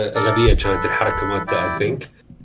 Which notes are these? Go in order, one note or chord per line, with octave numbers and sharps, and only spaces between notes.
A4 A#4 D5
A4 B4
E4 D5 G5